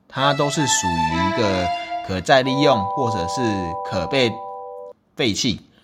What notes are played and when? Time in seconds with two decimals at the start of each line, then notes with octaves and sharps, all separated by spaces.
0.18 E5
0.57 A5
1.12 E4
1.52 F5
2.43 B4 D5 G5 B5